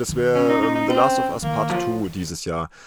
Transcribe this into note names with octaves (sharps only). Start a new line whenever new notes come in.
D#3
C#3 C#4
D#4
D#4
D#4
C4
D#3 A#3
F3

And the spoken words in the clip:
Das wäre ähm, The Last of Us Part 2 dieses Jahr.